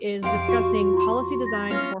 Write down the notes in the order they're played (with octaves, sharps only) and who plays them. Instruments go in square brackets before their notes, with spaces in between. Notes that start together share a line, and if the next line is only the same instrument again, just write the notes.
[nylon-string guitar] F2 G4 F5 [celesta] C6 [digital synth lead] D7
[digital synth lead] F#4
[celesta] F4 C6
[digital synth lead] A#6
[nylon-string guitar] C#4 F4 C#5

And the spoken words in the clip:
is discussing policy design for